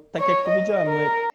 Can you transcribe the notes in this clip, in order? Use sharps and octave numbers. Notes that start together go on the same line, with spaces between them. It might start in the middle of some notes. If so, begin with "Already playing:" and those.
C#5
D#5
A#4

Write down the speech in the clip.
tak jak powiedziałem, my